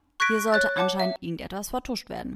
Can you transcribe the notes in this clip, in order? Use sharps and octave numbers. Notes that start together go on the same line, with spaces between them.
C#6 F#6 G#6 A#6 B6 D7
C#5 F#6 A6
C#5 F#5 A5 D6
E5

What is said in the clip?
Hier sollte anscheinend irgendetwas vertuscht werden.